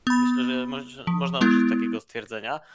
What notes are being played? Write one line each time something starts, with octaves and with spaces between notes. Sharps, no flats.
B3 B5
F3
G#3 B3 E4